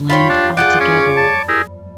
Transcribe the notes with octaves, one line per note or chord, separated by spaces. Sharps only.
F4 G4 C#5 B5
D4
F4 F#4 G#4 D5 F#5 G5 D6
C#4 C#5 D6
A5
E4 G4 G#4 A#4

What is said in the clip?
land altogether.